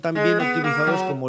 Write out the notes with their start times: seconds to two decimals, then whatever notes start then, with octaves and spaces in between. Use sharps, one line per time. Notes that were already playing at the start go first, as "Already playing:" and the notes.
0.15 G#3
0.40 B3
0.64 A#3
0.87 F#3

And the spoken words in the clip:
tan bien optimizados como